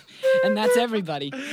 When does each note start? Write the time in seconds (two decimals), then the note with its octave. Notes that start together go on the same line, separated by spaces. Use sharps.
0.24 C5
0.64 B4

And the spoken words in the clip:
and that's everybody.